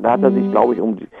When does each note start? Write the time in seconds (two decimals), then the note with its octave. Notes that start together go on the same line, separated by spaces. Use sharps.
0.12 G3 B3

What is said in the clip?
Da hat er sich, glaube ich, um,